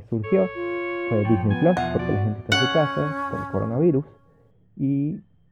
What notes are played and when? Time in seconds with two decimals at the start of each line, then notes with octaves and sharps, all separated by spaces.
0.24 A4 C#5
0.55 F4
1.25 F3 G5
1.51 B3 G#5
1.77 E2 B2 F3 E5 F#5
1.99 F#4 D5
2.52 C#4 F#5